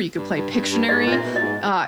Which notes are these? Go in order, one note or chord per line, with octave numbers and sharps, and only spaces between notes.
G2
G2
G2
G2
G#2 D#5
A#2
E5
B2
A#2 D#5
G#2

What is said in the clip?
You could play Pictionary. Uh,